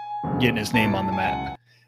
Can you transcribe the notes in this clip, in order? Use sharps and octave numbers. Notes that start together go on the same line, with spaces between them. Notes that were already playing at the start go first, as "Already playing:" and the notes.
Already playing: G#5
E1 D2 C#3 F#3
B1 A2 E3 A5
G#5
C#2 C#3 F#3 F#5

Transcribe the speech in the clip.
getting his name on the map.